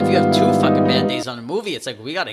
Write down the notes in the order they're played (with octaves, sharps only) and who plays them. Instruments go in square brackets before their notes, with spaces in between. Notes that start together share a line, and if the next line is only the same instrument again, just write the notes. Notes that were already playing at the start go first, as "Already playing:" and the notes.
Already playing: [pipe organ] G#2 D#3 G3 B3 [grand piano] F4
[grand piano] F4
E4
F4
D#4
D#4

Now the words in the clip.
if you have two fucking bad days on a movie, it's like we got to